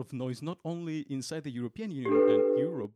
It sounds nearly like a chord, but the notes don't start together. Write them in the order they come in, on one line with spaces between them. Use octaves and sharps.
G4 D4 A4 B4